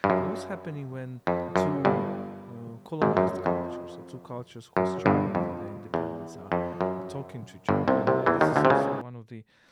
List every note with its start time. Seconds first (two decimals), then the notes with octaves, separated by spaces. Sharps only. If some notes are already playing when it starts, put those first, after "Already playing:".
0.04 G2
0.10 F#2
1.27 F2
1.56 F#2
1.85 G1 G2
3.02 G#1 G#2
3.17 F#2
3.46 F2
4.77 F#2
5.06 G1 G2
5.35 F2
5.94 E2
6.52 F2
6.81 F#2
7.69 G1 G2
7.88 C2 C3
8.07 C2 C3
8.26 E2 E3
8.41 D#2 D#3
8.56 D2 D3
8.65 C3
8.70 C#2 C#3